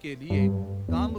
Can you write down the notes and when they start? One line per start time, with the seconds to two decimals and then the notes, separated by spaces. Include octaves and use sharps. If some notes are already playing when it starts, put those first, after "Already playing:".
0.30 G2
0.89 E2